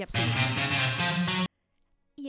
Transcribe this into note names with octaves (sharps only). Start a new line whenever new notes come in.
A#2
C3
C#3
C#3
C3
F3
F#3